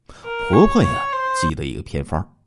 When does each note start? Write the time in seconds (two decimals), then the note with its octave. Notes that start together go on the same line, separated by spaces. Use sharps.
0.24 A#4
0.53 C#5
0.83 C#5
1.13 C5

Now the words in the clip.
婆婆呀，记得一个偏方，